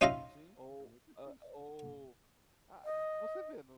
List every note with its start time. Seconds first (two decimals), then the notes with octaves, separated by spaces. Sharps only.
0.01 C#4 D#4 F4 E5 F5 A#5
2.85 D#5